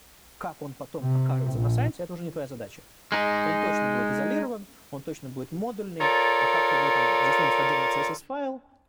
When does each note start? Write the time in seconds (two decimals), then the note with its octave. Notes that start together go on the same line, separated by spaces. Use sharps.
1.01 C3
1.51 A#1
3.12 G#3 D#4
6.00 F4 A4 A#4 C#5 D5